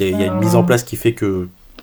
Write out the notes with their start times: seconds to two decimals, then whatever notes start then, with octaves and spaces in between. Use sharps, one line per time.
0.11 G#3
0.26 F#3
0.40 F3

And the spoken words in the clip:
il y, a- il y a une mise en place qui fait que,